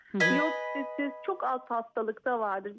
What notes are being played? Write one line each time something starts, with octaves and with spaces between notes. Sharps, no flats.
B4 D#5 G#5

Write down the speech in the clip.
Hı hı. Biyopsisiz çok alt hastalıkta vardır.